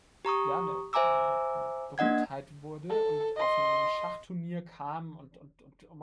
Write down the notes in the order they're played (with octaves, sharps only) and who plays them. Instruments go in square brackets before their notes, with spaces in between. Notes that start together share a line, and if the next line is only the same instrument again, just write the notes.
[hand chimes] G4 A#5 C#6 D#6
C5 E5 G#5 A#5 D6 E6
A#3 D4 D#5 F#5 G#6
[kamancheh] A4
D#5 C6